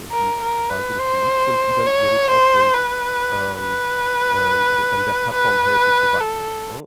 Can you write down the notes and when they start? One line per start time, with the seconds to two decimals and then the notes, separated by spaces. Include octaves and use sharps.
0.12 A#4
0.42 A#4
0.70 B4
0.99 C5
1.87 C#5
2.30 C5
2.74 B4
3.61 B4
5.34 B4
6.21 A4